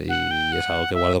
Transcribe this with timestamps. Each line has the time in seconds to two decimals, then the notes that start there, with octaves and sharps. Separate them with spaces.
0.09 F#5
0.31 G5
0.52 F#5
0.94 E5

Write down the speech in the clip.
y, y es algo que guardo